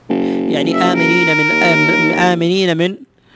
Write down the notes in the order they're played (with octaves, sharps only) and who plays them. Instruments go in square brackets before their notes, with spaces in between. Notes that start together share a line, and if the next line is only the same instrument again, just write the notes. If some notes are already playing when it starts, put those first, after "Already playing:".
[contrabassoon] F#1
[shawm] E5
A#4
[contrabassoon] D#2